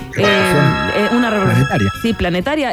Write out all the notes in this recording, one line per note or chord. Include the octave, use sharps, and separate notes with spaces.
B2 D#5 E6 G#6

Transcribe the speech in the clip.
Repercusión. eh, una planetaria. Sí, planetaria.